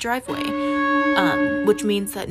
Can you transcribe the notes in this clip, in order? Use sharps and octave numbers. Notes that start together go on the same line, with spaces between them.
D4 C#5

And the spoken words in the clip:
driveway um, which means that